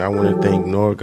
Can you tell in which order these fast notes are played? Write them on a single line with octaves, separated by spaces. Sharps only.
A4 G4 F#3 E3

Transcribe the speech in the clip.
I want to thank Nork.